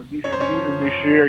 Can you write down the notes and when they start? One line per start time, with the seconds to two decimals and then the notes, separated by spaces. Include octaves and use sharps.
0.24 F#2 C#5
0.33 C5
0.40 C#4 C#5
0.54 F3
0.81 F#2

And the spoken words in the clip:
a decent season this year.